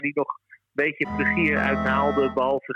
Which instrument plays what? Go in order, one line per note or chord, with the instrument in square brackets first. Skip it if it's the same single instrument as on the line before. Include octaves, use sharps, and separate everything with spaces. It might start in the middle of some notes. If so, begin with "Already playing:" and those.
[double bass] E2 G#3 [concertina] B3 B5
[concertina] A3 C4 E5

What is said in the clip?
hij nog beetje plezier uit haalde, behalve